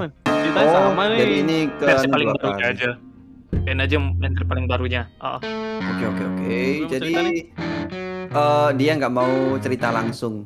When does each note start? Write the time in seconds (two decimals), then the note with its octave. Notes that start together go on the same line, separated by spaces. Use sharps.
0.26 D2 D#5
3.53 F2 C4
5.43 A3
5.80 F#2
7.14 F#4
7.58 F2 G#2 E3 G#3 D4 E4
7.92 F#3
8.31 B2
9.21 F4 F#4
9.49 G#2
9.81 A2 C3 F3 A#3 C#4 F4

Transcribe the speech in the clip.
men. Ceritanya oh, sama nih. Jadi ini ke Versi paling dua kali. aja. Dan aja menteri paling barunya. Oh, Oke, oke, oke. Jadi eh, dia nggak mau cerita langsung,